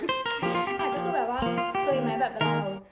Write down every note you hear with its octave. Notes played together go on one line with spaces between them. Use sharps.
C5
A#4
F3 A#3 G4
F4
G4
G4
F3 A#3
F3 A#3
F4
G4
D#3 A#3
D#3 A#3 A#4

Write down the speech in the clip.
อะอะก็คือแบบว่าเคยไหมแบบเวลาเรา